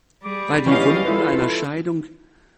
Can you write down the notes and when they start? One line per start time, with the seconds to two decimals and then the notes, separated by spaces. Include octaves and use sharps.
0.24 G3 G#4 D6
0.66 E3 C#4 G4 D#5 F5 C#6
1.05 E4 F4 A4 B4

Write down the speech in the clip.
weil die Wunden einer Scheidung